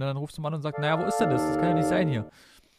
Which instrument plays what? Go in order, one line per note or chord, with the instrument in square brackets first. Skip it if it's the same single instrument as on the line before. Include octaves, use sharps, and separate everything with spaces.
[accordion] A4 D5 F5
[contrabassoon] D#2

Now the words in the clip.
Und dann rufst du mal an und sagst, naja, wo ist denn das? Das kann ja nicht sein hier.